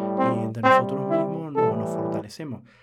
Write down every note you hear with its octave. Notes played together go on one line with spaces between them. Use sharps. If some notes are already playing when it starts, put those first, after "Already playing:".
Already playing: A2 G3
C4
C3 G3 C4
E4
A2 E3 G3 A4